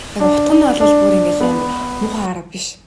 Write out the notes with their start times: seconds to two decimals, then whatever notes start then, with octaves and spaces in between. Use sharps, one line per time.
0.20 D4
0.80 D4
1.40 B3